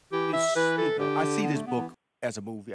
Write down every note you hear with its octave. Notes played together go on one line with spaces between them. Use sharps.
E3 G4
E5
E3 B4
A4
D3 G4
B3
A3
B3
E3